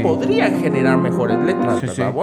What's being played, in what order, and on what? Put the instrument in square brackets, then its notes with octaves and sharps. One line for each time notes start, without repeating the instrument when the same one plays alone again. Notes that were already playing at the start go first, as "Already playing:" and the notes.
Already playing: [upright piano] C3
G3 D4
C3
G3 D4
F3
G#3 C4
F3
G#3 C4
G3
B3 F4
G3
B3 F4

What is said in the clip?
podrían generar mejores letras, Sí.